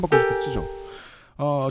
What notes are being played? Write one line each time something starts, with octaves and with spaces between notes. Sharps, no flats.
G4 A4 A#4 G#5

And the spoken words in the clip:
받고 있었다 치죠. 어,